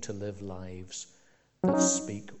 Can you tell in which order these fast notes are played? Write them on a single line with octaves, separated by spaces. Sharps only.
F#3 C#4 D#4